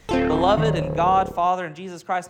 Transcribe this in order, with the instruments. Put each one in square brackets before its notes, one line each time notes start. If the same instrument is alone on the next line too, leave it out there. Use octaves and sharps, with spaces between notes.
[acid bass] D1 [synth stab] C4 F4 A4
[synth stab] D#3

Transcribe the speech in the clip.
Beloved in God, Father, and Jesus Christ.